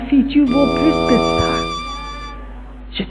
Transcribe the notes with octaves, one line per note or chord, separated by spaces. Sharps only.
E2 D6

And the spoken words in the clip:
fille, tu vaux plus que ça. Je